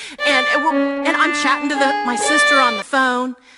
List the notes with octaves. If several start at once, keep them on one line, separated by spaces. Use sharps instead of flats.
D5
C#4
D4
G#4
D5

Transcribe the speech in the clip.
And, and, we're, and I'm chatting to the, my sister on the phone.